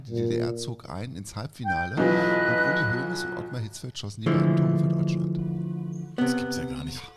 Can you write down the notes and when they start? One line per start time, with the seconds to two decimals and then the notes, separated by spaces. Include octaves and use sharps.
0.11 A#2
1.64 G5 G6
1.97 B1 E3 F4 B4 D#5 F#6
4.26 D3 E3 F3 G#3 A3
6.18 C3 B3